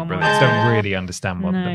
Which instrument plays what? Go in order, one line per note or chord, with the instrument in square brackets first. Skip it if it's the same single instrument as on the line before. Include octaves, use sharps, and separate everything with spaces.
[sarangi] G#3 [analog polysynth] A5 G6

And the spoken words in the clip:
on. brilliant. It's Don't weird. really understand what, No.